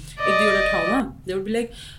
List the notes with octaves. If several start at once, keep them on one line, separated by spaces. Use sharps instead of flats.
D5 D#5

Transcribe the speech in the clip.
एक दुईवटा ठाउँमा they would be like